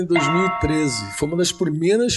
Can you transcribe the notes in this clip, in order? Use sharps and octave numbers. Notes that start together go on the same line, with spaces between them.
F5 A#5 C#6 E6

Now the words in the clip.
em 2013. Foi uma das primeiras